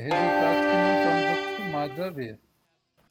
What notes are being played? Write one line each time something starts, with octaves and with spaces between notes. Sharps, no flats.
F3 D4 G4 G5